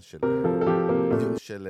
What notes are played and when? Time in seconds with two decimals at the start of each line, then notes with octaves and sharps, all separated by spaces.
0.23 C3 A#4
0.44 F3 A4
0.61 A4
0.66 F3 G4
0.89 C3 A#3
1.11 A#2 A3